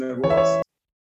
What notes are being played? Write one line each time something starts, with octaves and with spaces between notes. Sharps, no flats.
E3 C#5
E5
C#5